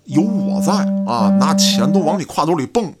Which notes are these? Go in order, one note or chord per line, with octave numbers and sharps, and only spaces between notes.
G3
G3
G3
G3
G#3